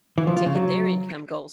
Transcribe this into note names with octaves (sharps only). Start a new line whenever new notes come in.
E3
F3
F4
C#3
F#3